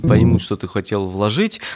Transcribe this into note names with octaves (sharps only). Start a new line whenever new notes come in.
F#2 B2 E3 F3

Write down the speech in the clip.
поймут, что ты хотел вложить.